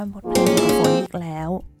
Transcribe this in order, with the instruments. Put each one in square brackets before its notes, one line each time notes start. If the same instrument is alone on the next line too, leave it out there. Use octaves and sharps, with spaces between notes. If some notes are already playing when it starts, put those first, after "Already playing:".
[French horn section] G#2 F3 A#3 F4 G#4
[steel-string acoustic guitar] C4
C#4
E4
C#4
C4